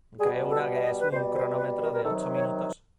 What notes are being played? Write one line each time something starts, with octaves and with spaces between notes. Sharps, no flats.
B2 G3 G#4
A4
E5
D#5
B4
B2 G3 C5
C5
B4
A#4
A#4
C3 D#3 F#3 A4
C#5